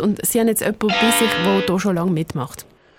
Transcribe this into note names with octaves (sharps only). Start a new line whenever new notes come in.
B4 F5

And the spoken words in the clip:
Und Sie haben jetzt jemanden bei sich, der hier schon lange mitmacht.